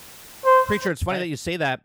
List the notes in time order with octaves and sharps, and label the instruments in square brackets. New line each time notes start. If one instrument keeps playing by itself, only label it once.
[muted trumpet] C5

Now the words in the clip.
Creature, it's funny that you say that.